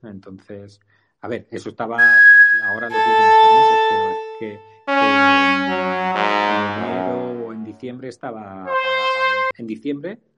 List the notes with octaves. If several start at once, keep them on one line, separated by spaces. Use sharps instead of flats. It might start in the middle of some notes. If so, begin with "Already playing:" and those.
G#6
A4
C#4
F#3
G#2
F#2
C5